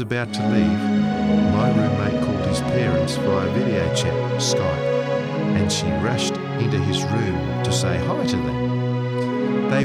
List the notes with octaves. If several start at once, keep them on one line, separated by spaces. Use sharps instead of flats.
G#2 G#3 C#4 F#5
D#2 D#3 G#3 B3 F#5
D#2 C#3 B3 D#5
D#2 C#3 F#3 B3 C#5
C#3 G#3 C#4 B4
B2 G#3 C#4
C#3 B3 C#5
B4
G#2 D#3 G#3 G#4
C#3 F#3 C#4 G#4
C#3 F#3 C#4 G#5
B2 F#3 C#4 B4
B2 B3
B2 B3
C#3 G#3 C#4 G#4